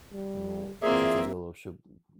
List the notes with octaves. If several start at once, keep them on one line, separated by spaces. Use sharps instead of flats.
G3
E3 A#3 C4 F4 G#4 D5 E5